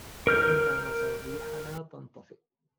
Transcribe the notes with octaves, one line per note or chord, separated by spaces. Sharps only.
A#4 F6 G6